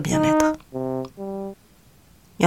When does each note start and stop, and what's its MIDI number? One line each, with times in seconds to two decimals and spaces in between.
0.12 0.50 63
0.73 1.03 48
1.18 1.50 55